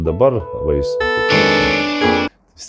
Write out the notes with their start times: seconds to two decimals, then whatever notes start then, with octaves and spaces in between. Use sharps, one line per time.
0.05 A4 E5
0.40 B4
1.01 B3 A4
1.30 F2 D#3 G#3 D4 G4 C#5 G#5
2.01 F2 A#3 G#4